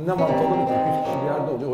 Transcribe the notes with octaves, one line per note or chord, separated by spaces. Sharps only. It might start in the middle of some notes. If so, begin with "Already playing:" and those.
C#4
G#2 G3 A#3 C4
C4
C4
G2 D#3 G#3 C4
C4
G2 F3 G#3 A#3 C#4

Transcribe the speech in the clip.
bu ne mantığı olabilir ki? 200 kişi bir yerde oluyor,